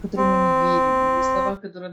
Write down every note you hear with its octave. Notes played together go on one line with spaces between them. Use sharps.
C4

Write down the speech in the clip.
которым мы не верим, или слова, которые